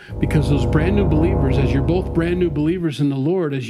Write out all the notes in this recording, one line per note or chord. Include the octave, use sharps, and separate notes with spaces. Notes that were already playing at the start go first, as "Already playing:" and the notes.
G1 C#2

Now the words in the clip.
because those brand new believers, as you're both brand new believers in the Lord, as